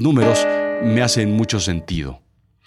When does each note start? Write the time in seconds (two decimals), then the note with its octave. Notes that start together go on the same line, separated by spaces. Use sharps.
0.22 G#3 D4